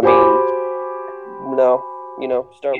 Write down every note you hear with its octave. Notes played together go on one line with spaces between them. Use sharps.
F#4 G4 C5 G#5 B5 D6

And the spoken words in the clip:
mean, no, you know, start